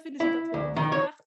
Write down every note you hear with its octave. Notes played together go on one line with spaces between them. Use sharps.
E4
D2
D#3
C#5